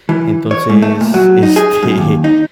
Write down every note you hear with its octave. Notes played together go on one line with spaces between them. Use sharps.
E3
C#5
G#2
A3
A#2
F#3
D#4
G#4
F#2
D#2
D#4